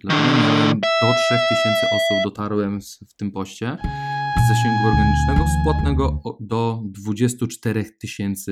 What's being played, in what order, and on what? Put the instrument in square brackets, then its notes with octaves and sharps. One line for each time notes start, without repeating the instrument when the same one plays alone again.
[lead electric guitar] D#3 D4
E5
[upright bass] C#3 [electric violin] G#5
[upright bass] A#2 C4
[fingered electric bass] D2
[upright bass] E3 A#3
E2